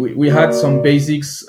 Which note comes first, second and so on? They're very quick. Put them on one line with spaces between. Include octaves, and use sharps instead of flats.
F#4 A#3 D5 A#4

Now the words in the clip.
We, we had some basics.